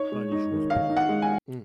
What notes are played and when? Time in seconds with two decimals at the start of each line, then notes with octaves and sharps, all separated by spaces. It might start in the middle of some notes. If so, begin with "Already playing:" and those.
Already playing: D#4 C#5
0.12 G#3
0.32 D#4
0.51 D#3
0.70 D#4 F5
0.90 D#4
0.97 F#5
1.09 G#3
1.22 G#5